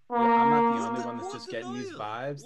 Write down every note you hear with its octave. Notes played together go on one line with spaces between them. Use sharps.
A#3